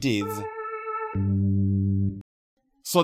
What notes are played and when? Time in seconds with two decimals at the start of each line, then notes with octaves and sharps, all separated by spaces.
0.21 A4
1.15 G2